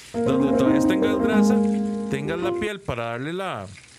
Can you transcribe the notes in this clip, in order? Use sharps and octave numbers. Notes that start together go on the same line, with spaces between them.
A#3
C4
C#4
A#3
C4
D#4
D#4
C4
C4
A#3
G#3
A#3
G4
F4